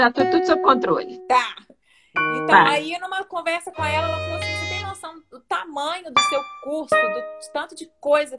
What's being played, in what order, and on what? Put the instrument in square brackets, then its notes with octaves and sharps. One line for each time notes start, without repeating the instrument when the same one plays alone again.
[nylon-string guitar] F#4
[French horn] D#3 [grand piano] C#6 F#6 D7
[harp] F#2 G4 A#5 [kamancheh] D#5
[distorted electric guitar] G#4
[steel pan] D6
D#5